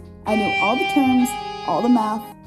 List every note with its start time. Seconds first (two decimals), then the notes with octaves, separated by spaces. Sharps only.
0.27 G4
1.20 G#4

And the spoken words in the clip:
I knew all the terms, all the math,